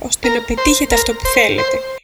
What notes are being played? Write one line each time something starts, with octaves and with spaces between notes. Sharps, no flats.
A#4
C5
A#4
C5
C5